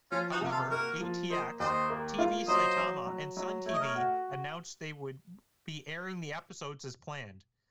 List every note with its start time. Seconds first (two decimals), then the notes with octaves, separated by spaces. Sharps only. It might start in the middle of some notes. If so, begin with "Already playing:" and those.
0.11 F3 C#4 F4
0.32 D#4 F#4
0.41 C3
0.51 F4 A4
0.70 A#3 F#4 A#4
1.01 F3
1.30 A#3 C5 D#5
1.59 D#2 C5 D#5
1.90 A#3
2.18 F4
2.48 F#3 C5 D#5
2.77 F#3
3.07 F#3
3.37 F#3
3.66 A3 C#5
3.74 D#5
3.81 A#4 C#5
3.95 F#4